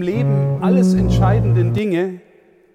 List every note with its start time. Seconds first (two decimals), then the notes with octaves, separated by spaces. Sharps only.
0.12 C#3
0.57 F#3
0.97 A#1
1.44 A#2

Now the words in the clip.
Leben alles entscheidenden Dinge